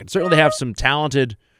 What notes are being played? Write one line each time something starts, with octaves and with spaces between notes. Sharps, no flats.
D#5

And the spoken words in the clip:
And certainly they have some talented